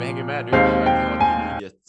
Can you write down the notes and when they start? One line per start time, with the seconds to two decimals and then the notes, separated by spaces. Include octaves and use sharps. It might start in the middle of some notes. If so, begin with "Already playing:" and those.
Already playing: A#2 F3
0.52 D#2 D#3 G#3 C4 F5
0.86 G5
1.20 G#5